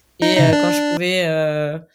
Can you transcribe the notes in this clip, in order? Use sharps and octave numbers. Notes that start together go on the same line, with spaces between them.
D#4
D#4
D4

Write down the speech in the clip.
et mm. quand je pouvais,